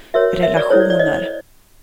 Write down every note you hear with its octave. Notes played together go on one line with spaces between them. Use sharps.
F#4 A#4 C#5 E5
E5
D5
E4 A4 C5 C#5
D5
D5
D#5